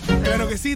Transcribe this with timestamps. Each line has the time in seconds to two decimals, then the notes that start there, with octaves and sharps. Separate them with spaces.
0.09 C#2 C#3 F#3 A#4
0.25 C#5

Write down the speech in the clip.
claro que sí.